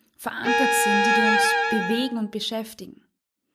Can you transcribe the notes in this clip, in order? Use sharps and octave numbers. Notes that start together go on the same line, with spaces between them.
A#4 G#5